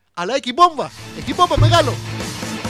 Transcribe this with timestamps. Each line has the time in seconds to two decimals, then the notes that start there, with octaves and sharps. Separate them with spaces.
1.57 A2 F4